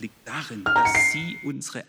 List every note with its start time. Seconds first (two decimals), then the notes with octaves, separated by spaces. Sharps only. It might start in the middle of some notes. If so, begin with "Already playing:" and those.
0.66 F6
0.76 A#5
0.85 C#7
0.95 C7